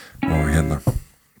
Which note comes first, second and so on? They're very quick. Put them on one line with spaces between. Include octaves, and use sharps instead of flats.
C#4 E4 C#5 G4 F5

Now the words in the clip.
og hérna,